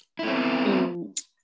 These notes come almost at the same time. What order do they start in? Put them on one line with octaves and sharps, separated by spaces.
E4 A3 C4 B3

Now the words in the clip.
嗯，